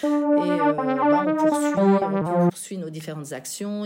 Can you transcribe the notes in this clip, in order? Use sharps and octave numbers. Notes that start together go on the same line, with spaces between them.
D4
C4
D4
D#4
D4
G3
G3
D#3
F3